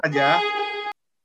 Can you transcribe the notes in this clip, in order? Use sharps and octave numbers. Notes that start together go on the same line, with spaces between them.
G#4
G#4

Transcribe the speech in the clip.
saja,